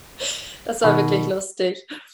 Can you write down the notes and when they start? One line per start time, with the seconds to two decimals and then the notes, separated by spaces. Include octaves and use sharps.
0.84 B2 D#3